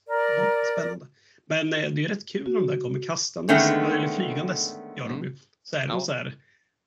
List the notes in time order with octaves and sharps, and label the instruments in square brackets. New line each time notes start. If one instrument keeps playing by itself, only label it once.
[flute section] A#4 D5
[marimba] F#4
[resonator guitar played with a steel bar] D3 D#3 G#3 A3 B3 C#4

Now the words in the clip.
ja, spännande. Men eh, det är rätt kul när de där kommer kastandes, eller flygandes. Gör de ju. Mm. Så är det ja. så här,